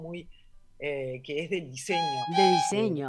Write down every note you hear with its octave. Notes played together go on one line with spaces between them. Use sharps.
G#5
G5 G#5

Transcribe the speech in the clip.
Muy, eh, que es del diseño. De diseño,